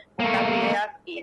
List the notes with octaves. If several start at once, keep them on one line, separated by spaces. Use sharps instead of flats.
A3 A#3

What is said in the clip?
buscando ideas y